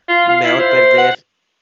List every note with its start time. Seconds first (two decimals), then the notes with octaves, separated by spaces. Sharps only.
0.09 F4
0.29 F5
0.43 E4
0.59 C5
0.98 F#5